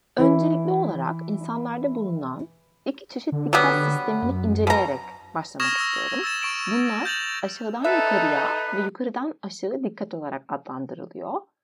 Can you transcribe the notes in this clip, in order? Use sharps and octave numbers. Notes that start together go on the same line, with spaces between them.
E3 E4 B4
D3
F#3 G3 B3
F#2
B2 A#5
C#6 D#6 F6 G#6 A#6 E7
E6
E6 A6 E7
C#6 D7 E7
G6 A6 F7 F#7
D#4 A4 B4 E5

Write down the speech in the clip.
Öncelikli olarak insanlarda bulunan iki çeşit dikkat sistemini inceleyerek başlamak istiyorum. Bunlar aşağıdan yukarıya ve yukarıdan aşağı dikkat olarak adlandırılıyor.